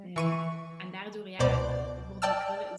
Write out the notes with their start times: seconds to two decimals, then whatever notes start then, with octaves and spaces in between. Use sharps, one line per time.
0.16 E3 C#6 D#7
1.39 C#2 B2 C5 D5
2.22 D5 G5 A5 E6 F6